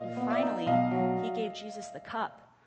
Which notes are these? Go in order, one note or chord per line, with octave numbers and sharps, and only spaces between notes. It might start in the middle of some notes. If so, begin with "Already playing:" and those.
Already playing: A#2 D#5 F5
B3
D5 E5
D#4
B1 D#5 F5
F#3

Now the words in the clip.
And finally, he gave Jesus the cup,